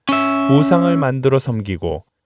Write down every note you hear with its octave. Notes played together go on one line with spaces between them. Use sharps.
C#4 E5